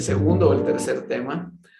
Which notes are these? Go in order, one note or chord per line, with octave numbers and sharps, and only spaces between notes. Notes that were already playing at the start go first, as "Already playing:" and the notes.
Already playing: A#2
G2 G3
A#3
D4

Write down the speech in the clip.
segundo o el tercer tema,